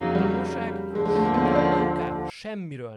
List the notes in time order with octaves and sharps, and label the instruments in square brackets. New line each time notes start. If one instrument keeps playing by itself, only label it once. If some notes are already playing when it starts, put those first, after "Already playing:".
Already playing: [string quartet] F2 C#3 F#3 A#3 D#4
[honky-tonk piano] G3
[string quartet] D#2 D3 F3 [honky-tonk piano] G#3
[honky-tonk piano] G#3
A3
A#3
B3
C#4
D4
C#4